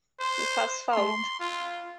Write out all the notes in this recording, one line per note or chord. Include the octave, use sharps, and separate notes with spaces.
C5
C6
F4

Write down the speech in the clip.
me faz falta. Ai,